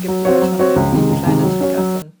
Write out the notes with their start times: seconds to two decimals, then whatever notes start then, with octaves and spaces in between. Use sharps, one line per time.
0.08 F#3
0.25 C4 F#4 C#5
0.42 F#3
0.59 C4 F#4 C#5
0.76 C#2
0.92 C3 D#3 G#3
1.10 C#2
1.26 C3 D#3 G#3
1.43 F#3
1.61 C#4 F#4 C#5
1.78 F#3